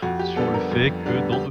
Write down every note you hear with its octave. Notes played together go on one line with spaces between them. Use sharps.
F2 F#4
G4
D3 G3 B3 A4
A#4
F2
D3 G3 B3
G4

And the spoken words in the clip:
sur le fait que dans nos